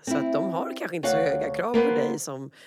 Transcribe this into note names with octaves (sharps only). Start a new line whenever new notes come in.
C4 E4
D2 C#5 F5 F#5
A#3 B3 B4 C5